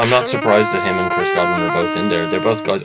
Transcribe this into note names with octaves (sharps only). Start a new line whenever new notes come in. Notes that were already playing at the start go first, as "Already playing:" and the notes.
A#3
C4
C#4
D#4
F4
F4
G4
F4
D#4
F4
D#4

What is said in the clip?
I'm not surprised that him and Chris Godwin are both in there. They're both guys.